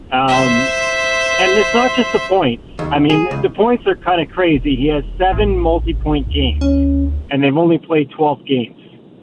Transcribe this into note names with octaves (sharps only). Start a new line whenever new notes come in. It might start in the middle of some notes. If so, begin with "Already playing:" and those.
C5 E5
D#2
G#4
C#2
E1
A1
F1
D2
C#4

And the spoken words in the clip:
Um, and it's not just the points. I mean, the points are kind of crazy. He has seven multi-point games, and they've only played 12 games.